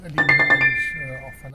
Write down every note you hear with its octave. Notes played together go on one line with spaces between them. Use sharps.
A6
C7
A6
A6
D7